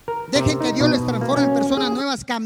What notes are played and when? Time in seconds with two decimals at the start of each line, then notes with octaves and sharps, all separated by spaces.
0.08 A#4
0.36 C3
0.61 D#4
0.80 B2
1.21 A#3
1.35 C#4
1.77 G#4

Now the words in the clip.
Dejen que Dios les transforme en personas nuevas